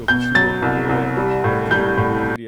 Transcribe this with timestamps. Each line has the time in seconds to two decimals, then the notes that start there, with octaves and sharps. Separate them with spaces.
0.08 B2 G6
0.35 F#3 A6
0.62 C2
0.89 C2
1.17 G3
1.44 A2
1.71 G3 G6
1.97 A2